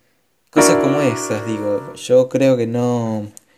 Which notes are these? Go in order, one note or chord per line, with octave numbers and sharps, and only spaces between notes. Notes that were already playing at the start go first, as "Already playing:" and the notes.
D4 E4 F#4 A#4 D5 C#6